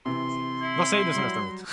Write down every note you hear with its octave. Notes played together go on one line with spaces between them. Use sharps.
C3 E3 C6
E4
F#3 G3